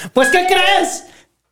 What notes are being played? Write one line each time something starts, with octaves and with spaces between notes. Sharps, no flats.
G#6
F#5
D5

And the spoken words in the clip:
Pues, ¿qué crees?